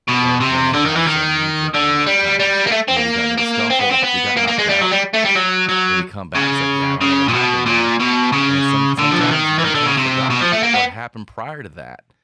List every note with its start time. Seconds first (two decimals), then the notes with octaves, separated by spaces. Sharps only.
0.09 B2
0.41 C3
0.74 D3
0.86 D#3
0.97 E3
1.07 D#3
1.74 D3
2.06 G3
2.39 G3
2.67 A#3
2.72 A3
2.88 C4
2.97 A#3
3.38 A#3
3.71 C4
3.81 B3
3.92 C4
4.04 B3
4.37 A#3
4.48 A#3
4.59 G#3
4.69 G3
4.81 F#3
4.92 G3
5.14 A3
5.25 G3
5.36 F#3
5.69 F#3
6.35 C#3
7.01 C#3
7.28 A#2
7.34 B2
7.66 A#2
8.00 B2
8.32 C#3
8.98 D3
9.11 F3
9.21 E3
9.31 D#3
9.59 E3
9.64 D#3
9.75 D3
9.86 C#3
9.97 C3
10.30 B2
10.41 F3
10.52 A3
10.63 A#3
10.74 B3